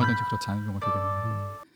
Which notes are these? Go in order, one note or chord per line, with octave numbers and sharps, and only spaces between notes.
B5 F6 G6
A4 D5